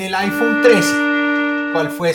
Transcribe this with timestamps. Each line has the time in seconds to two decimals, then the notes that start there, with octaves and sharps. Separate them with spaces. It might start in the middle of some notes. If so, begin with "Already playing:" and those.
0.22 D4 A#4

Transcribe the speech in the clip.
el iPhone 13, ¿cuál fue